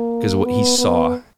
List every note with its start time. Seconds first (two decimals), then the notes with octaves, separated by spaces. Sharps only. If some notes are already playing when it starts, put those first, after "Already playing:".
Already playing: A#3
0.44 B3
0.78 B3